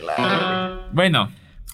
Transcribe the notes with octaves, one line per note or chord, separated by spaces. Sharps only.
B2
F#3
G3
E3
F#3